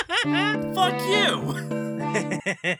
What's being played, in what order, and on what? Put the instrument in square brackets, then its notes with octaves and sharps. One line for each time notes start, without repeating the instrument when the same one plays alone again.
[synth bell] D3 [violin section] D4
[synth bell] A3 E4 B4 D5
[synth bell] D3 [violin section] B3
[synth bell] A3 E4 B4 D5
D3
A3 E4 B4 D5
[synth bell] D3 [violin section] D4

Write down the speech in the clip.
Fuck you.